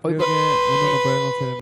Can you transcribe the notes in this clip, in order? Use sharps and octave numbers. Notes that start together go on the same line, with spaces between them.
B4 C6